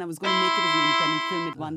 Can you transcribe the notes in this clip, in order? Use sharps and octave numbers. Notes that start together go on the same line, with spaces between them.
E4 C6